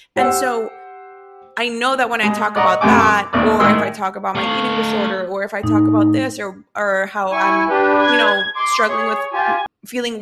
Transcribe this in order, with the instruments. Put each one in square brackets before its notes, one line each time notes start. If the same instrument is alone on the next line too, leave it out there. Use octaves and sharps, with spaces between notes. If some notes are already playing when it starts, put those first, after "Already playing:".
[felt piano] G4 C5 F#5 G5 E6
[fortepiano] G#3
D5 D#5 F#5 A#5 C#6
F#2 C3 A3 G5 G#5 D6
D6
G#1 D#2 D5
A2 D#3 G#3 G#4 C6 E6
[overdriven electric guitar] A3 F5
[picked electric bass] A2 [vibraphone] D#4
[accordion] E4 G#5 C#6
[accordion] D4 B4 [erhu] G4
[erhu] G#6
[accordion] C6 [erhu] D6
[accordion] G#4 [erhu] C#5
[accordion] F4 G4 [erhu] G#5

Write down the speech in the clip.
And so I know that when I talk about that, or if I talk about my eating disorder, or if I talk about this, or or how I'm, you know, struggling with feeling